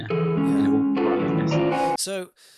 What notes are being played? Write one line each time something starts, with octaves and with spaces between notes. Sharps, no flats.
E3 G#4 A4
G#3 C#4
C#4 F4 F#4 A4 B4
A2 D#3 E3 F#3 E4
C#4 F4 A#4 C5 D5 A#5
F#4 B4 C5 F#5 G#5